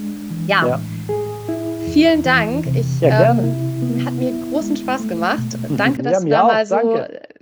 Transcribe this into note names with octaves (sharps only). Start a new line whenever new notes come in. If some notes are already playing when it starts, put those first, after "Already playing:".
Already playing: G#3 D4
E3
A2
G#4
E4
E2
E3
C3
C3
E4
B3
E4
G#3
A3
B2
C4